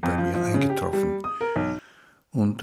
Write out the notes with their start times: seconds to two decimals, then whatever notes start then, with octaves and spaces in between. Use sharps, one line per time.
0.03 F2
0.18 F3
0.34 F3
0.54 C#3
0.70 G4
0.93 G3
1.24 D#6
1.41 A#4
1.56 B1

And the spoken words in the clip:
bei mir eingetroffen– und